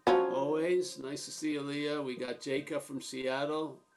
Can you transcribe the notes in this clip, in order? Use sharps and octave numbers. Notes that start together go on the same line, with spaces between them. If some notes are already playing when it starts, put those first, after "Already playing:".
F3 F#3 C#4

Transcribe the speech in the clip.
always. Nice to see you, Leah. We got Jacob from Seattle.